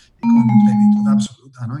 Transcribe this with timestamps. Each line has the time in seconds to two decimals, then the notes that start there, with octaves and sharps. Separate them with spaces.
0.23 A#3
0.36 A3
0.49 G#3
0.72 G#3
0.96 G#3